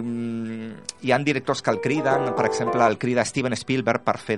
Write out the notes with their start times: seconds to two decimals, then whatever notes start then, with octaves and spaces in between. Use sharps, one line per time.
1.70 A#4
1.95 D#4 G#4
2.11 G3 B3 E4
2.37 A3
2.66 F4 D5 F5